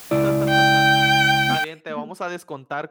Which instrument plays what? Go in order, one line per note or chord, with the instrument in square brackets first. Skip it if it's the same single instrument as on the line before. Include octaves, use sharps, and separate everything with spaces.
[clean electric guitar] C#2 E4 D5
[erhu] G5